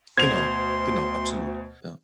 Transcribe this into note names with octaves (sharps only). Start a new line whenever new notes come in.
D2 B2 C5 C6 G#6 F7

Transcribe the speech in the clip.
Genau, genau, absolut. Ja.